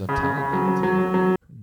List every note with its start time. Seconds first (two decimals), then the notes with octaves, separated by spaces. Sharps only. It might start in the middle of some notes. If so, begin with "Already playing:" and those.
0.09 C#3
0.23 C#3
0.38 C#3
0.53 F#3
0.68 F#3
0.83 F#3
0.98 F#3
1.14 F#3